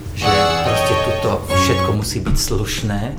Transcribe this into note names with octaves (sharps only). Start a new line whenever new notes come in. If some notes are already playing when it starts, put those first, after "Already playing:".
E2 G#4 D5 F#5 C#6 E6
A4 C#5 D#5 G5
F#2 C#4 C#5 C#6